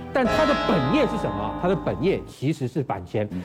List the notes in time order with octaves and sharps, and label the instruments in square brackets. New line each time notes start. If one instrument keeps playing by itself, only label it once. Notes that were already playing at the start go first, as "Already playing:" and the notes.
[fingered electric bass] A1 D#2 [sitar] G#3 A#3 C4 [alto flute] D4 [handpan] E5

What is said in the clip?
但它的本业是什么？它的本业其实是反潜。